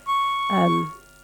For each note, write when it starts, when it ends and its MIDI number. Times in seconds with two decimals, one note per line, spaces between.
0.08 0.94 85